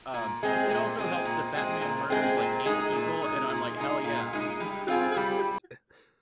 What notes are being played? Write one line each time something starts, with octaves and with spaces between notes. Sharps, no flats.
A#2
G#3 C4
A#2
G#3 C4
A#2
G#3 C4
A#2
G#3 C4
A#2
G#3 D#4
A#2
G#3 D#4
A#2
G#3 D#4
A#2
G#3 D#4
G3
C4 F4 G#4
G3